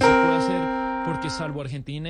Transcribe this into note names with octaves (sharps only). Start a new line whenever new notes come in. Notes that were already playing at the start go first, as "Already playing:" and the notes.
C4 A#4